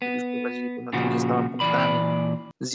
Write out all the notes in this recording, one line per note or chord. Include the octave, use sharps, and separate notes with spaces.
B3
A#2 C#3 F3 F#4
A#2 E3 D5 B5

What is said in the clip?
kiedy już prowadzili ponad 20 punktami, z